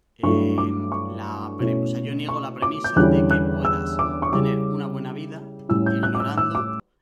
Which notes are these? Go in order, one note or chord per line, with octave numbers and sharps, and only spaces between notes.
G2 F#3 A3 E4 C#6
D6
C#6
B2 A3 C#4 E4
C#6
D6
G6
E2 D3 G3 C#4 E4 F#6
F#6
E6
D6
C#6
C#3 G3 C#4 E4 D6
A2 G3 C#4 E4 E6
G6
F#6
D6
E6
E6
D6